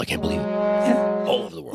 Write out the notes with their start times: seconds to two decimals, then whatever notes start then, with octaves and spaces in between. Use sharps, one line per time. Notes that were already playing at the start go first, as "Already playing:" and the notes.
0.19 F#3 G#3